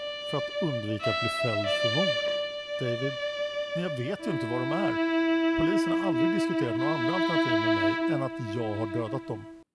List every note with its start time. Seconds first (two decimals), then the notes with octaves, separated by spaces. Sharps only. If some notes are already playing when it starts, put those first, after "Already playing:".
Already playing: D5
1.02 E5
1.66 D5
2.30 D5
4.22 E4
6.14 E4
6.78 E4
8.06 E4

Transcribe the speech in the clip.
för att undvika att bli fälld för mord? David, men jag vet ju inte var de är. Polisen har aldrig diskuterat några andra alternativ med mig än att jag har dödat dem.